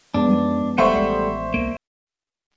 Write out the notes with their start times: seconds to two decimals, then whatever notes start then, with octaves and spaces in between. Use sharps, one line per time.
0.14 F#2 F3 G#3 B3 D4
0.78 D#1 G3 A3 C5 E5 F#5 C#6
0.95 A1 D5
1.54 C2 A#3